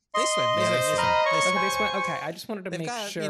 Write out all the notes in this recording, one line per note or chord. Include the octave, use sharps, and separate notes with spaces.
D#5 C6
C5
D#5 A#5 B5 F6
C#5 C#6
C5 G#5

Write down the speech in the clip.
They swim. They Yeah, swim. they They swim. swim. They swim. Okay, they swim. Okay, I just wanted to They've make got, you sure.